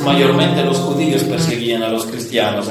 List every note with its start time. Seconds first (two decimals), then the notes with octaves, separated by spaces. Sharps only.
0.10 F3
1.38 E3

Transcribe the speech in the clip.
mayormente los judíos perseguían a los cristianos.